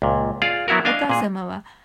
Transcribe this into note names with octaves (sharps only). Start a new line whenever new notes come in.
C#2 A#2
F4 G#4 D5 F5
F#3 B3 E4 F#4 A#4
D4 D#5 F5 G#5
A#2 G#4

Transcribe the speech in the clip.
お母様は